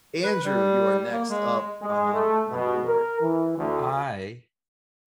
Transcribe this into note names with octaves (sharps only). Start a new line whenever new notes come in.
B4
G3
A#3
G#3
G#3
A3
B2
A#4
E3
D2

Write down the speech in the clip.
Andrew, you are next up on the board. I